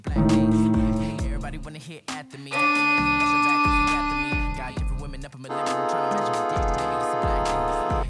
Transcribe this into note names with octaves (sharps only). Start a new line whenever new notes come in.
A2 D#3
D4 D#7
B3 D#4 F4 G#4 A4